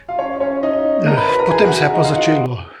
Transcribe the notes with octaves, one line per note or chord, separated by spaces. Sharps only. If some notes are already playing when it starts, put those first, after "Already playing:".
F4 F5
C#4 C#5
C#4 C#5
D#4 D#5
A#4 A#5
B4 B5
B4 B5
A#4 A#5
G#4 G#5
F#4 F#5
D#4 D#5
F4 F5
F#4 F#5